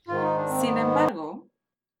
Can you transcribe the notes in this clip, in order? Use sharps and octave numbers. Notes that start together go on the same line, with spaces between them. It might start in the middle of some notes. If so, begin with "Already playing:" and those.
G#2 D#3 F4
D#4
D4
C4
A#3
B3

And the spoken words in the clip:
Sin embargo,